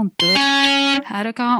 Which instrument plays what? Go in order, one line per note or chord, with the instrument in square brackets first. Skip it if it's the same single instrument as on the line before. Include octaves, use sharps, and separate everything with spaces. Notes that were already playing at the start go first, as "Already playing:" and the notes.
[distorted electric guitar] C6
C#4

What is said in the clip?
und dort hergehen.